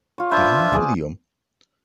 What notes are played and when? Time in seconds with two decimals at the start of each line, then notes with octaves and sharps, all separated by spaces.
0.18 F4 C#5
0.31 D4 F4 B4 C5 E5
0.72 G#4 D5 A5